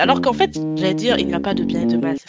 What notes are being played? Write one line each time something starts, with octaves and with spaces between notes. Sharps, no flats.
F2
D2
D#3
C#2
F#1
A#2
C#3